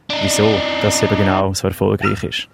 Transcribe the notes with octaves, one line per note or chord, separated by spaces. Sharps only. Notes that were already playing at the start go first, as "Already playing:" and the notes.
D4 D#4